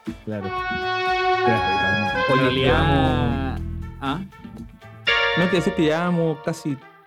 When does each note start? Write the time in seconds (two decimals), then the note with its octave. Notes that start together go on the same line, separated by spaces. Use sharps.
0.43 F#4
1.44 F#2 C#4 G#5
2.15 C5
2.66 E1
5.07 A#4 C#5 D5 F5 A#5 A6